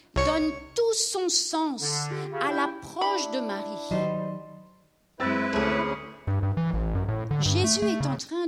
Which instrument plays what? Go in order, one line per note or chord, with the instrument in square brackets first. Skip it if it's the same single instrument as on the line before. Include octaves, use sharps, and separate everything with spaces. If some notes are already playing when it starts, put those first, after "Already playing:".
[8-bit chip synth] C2 C#5 C#7
[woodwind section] D3
[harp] F4 G4
[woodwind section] C#3
E4 G5
[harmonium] D4 E4 [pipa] B5
[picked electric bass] D#3 F#3 [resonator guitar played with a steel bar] G3 C5 D#5
[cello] F#2 G#3 [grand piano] C4 E6 A6 [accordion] E4 B4
[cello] D2 C#4 [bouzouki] A2 G#4
[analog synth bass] G2
G2
E3
A1
F#2
A2
D3
G2
A3
A3
C#3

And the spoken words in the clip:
donne tout son sens à l'approche de Marie. Jésus est en train